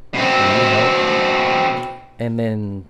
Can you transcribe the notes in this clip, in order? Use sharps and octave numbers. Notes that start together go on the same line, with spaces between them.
B2 C4